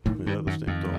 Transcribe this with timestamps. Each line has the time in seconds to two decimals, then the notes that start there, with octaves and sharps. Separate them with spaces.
0.06 A2 D#3
0.27 G2
0.47 F#2
0.68 F2